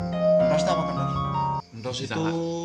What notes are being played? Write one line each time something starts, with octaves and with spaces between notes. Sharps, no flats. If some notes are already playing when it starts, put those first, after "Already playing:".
Already playing: F3 C4 F5
G#3 D#5
C#2 F5
C#4 C#6
C#3 D#6
C#6
G3
A#5